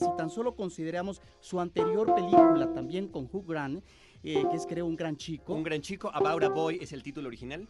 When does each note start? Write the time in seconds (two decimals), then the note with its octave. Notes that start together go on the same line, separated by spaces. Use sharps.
0.01 F4
1.79 A4
2.08 F4
2.33 F4
2.37 E4
4.35 G4
4.43 F4
6.20 G4
6.42 G4